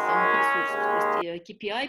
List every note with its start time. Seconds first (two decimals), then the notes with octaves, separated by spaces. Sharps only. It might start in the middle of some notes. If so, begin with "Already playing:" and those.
Already playing: F#2 D#3 G#3
0.08 C#4
0.67 D#2 C#3 G#3